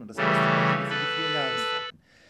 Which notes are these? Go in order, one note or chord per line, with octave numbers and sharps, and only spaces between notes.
C#3 E3 G3 A3
A4 B4